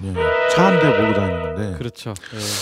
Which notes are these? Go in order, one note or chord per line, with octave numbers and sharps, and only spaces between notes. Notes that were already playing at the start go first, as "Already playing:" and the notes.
A#4 B4 D#5 E5